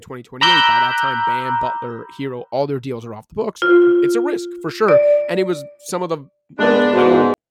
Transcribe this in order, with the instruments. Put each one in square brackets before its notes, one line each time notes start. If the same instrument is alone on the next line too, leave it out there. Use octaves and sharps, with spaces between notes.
[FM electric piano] A#5 B5 D6 E6 F#6 G6
[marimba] F4
D5
[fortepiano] G#3 B3 [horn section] D4
[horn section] G#2 [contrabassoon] B2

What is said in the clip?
2028. By that time, Bam, Butler, Herro, all their deals are off the books. It's a risk for sure, and it was some of the little